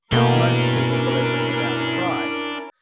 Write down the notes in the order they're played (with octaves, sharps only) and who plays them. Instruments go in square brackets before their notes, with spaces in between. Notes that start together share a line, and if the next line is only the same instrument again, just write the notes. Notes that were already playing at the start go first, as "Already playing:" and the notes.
[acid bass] B2 [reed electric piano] A3 A#3 [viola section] C#4 E4 A#4 [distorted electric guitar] D4 G5